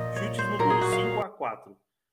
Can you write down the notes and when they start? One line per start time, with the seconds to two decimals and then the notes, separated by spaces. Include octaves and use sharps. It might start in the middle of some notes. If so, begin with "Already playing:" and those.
Already playing: A#2 F3 D#5
0.16 C#5
0.39 C5
0.59 A#2 F#3 A#4
0.70 G#4
0.81 F#4
0.92 F5